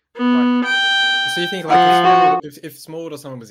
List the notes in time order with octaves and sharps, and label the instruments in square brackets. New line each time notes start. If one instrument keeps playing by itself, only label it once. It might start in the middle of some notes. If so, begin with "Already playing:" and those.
[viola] B3
G5
[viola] F3 [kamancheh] F#5
[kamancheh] F#4